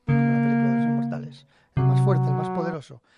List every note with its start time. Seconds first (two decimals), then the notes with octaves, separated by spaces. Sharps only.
0.08 C#3 A#3
1.77 C3 F#3